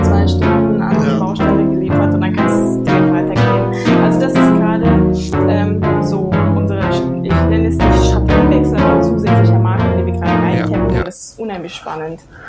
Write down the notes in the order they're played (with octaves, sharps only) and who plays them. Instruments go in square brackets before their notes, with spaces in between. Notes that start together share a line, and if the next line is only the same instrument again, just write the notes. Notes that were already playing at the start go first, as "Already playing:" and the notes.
Already playing: [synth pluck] F2 D3 F#3 A#3
C#3 F3 A3 C#4
G#2 E3 A3
D#2 D#3 G3 C4 E4
G2 D3 F3 A3 D4
B2 G#3 C4 E4
C#3 F#3 A#3 D#4
A#2 G3 B3
C3 F3 A#3 D#4
C3 F3 G#3 C4 E4
D#2 D#3 F#3 A#3
G2 D3 F#3
F#2 D3 F3 G#3
G2 E3 G#3 C#4
C#2 C3 F3
E2 C3 E3
C2 A#2 F#3 A#3 D#4
D2 D3 F#3 B3 D#4
E2 C#3 F3 A3 C#4
A2 F3 A#3
F2 C3 F3 A#3
A2 F3 A#3 D#4
C2 A#2 F#3